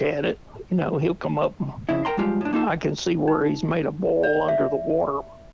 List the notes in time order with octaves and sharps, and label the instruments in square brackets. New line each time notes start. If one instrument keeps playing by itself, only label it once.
[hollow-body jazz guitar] F2 C#3 E4
A#4 G5 A#5 C6
F3 G3 G#3 F4 G4
A2 D4
A#3 D#4 F4 A4
[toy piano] D#4
D5
E5